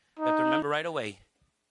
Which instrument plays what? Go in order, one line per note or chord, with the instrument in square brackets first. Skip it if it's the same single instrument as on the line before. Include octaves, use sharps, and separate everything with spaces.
[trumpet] D#4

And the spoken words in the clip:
we have to remember right away.